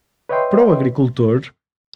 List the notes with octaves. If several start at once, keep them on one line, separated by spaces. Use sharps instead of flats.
B4 C#5 D#5 E5 G5 C6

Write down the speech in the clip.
Para o agricultor,